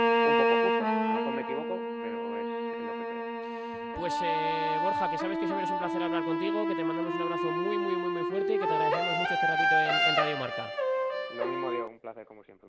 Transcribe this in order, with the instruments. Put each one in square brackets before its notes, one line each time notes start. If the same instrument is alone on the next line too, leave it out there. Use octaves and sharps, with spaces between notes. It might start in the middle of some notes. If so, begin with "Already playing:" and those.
Already playing: [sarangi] A#3
A3
A#3
A#3
D4
E4
D4
E4
F4
G4
A4
F5
G5
G5
F5
D5
D5
C5
D5
F4